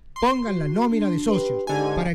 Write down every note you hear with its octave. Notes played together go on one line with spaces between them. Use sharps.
C6
F#4
D4
G4 B4
G#2 D3 G4 G#5